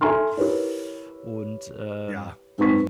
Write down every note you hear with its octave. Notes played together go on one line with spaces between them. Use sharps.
A4 E5 G#5 A#5 C6 F6
E4 G4 A#4 B4 C#5
G#2 C4 B4 C#6 B6